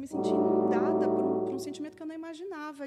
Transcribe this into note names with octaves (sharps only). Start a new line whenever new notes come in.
A2 G3 A3 D#4 F#4